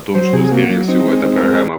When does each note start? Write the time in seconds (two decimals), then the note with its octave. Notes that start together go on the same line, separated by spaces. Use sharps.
0.15 F#3 C5
0.33 C3 G#4
0.44 G#4
0.51 A#3 F#4
0.70 F#3
0.88 C4 D#4
1.06 G#3
1.13 D#4
1.25 C4
1.36 A#4
1.43 G#3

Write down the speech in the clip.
том, что, скорее всего, эта программа